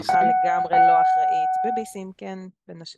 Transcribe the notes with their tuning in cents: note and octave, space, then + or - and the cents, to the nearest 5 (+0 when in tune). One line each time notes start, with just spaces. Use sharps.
F#5 +5
F#5 +15